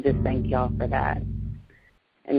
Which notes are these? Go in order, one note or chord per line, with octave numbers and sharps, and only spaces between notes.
A1 D2 G2 A#2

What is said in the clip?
just thank y'all for that and